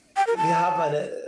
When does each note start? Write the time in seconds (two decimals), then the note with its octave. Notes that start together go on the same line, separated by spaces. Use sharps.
0.17 G5
0.27 A#4
0.37 A5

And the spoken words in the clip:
wir, haben eine,